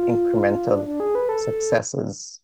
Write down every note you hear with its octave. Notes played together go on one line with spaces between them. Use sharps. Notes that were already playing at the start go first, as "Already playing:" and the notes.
Already playing: F4
D4
D4
G#4
B4
A4